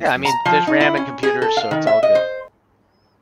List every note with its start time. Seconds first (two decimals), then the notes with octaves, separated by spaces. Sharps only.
0.25 A#5
0.45 F3
0.67 D#4
0.80 E4
0.97 C#4
1.23 G#4
1.42 A4
1.57 F5
1.71 D#3
1.87 E5
2.03 D#5
2.15 C5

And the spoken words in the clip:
Yeah, I mean, there's RAM in computers, so it's all good.